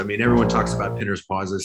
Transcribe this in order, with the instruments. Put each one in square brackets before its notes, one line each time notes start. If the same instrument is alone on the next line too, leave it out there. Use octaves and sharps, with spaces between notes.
[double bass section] A#1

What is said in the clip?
I mean, everyone talks about Pinter's pauses.